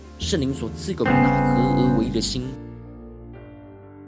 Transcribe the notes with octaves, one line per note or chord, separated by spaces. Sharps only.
E2
G1 C#3 G3 B3 C4